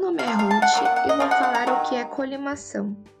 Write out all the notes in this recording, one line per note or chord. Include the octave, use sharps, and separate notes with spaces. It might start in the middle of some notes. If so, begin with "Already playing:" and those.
F5
C3 F3
F5
A5
F#5
C3 F#3 A#3
F#5
F#5
D#5
C#3 F3
F#5
F#5
A#5
D#3 F#3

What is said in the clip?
nome é Ruth e vou falar o que é colimação.